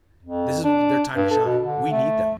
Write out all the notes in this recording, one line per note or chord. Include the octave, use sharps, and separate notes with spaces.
F2
D4
G2
A4
B2
D3
A3